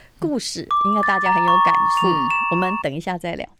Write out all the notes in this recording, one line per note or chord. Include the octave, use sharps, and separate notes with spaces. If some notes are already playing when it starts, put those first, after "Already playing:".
D6
A6
A#5
C#6
F7
E7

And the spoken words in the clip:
故事应该大家很有感触。我们等一下再聊。